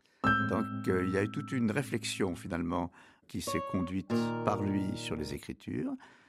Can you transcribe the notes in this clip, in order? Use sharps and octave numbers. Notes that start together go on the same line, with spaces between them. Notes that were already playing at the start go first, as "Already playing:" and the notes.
A2 G#3 C4 E6 G6
C#5
A#2 D#3 A#4